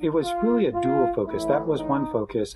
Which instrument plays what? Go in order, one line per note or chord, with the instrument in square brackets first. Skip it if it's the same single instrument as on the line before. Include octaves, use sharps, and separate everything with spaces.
[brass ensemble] F4
F4
A2 E3 E4
D#4